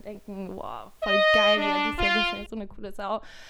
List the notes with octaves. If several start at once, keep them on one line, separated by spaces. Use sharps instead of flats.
D#5
D4
F4